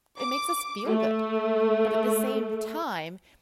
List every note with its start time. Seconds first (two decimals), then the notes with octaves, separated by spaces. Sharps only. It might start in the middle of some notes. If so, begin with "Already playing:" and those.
0.18 D6
0.87 A3